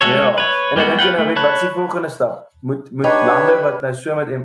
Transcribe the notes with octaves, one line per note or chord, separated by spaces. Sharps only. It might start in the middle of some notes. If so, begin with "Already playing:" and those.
G#3 A3 F#4 A4 C#5
B4 C#5
G3 G#3 B3 F#4
F4 B4 F#5 G5
A3
C#5 A5 B5 C#6 F#6
D4 D#4 G4 B4 C#5 C#6